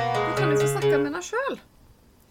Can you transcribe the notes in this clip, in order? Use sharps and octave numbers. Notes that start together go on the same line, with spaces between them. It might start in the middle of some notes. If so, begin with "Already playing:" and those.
Already playing: B2 A#3
G#3
C#3
C#3
C#3